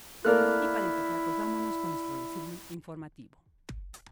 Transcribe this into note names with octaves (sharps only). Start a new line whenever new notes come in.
A3 A#3 E4 A#4 D5 F6 F#6